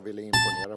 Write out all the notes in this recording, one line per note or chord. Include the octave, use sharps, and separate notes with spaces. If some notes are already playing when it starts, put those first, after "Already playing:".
A5